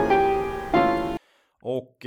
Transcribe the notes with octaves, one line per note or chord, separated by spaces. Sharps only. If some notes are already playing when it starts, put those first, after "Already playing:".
Already playing: A2 F3 A#3 C#4 G#4 G#5
G4 G5
E3 A3 C#4 F4 F5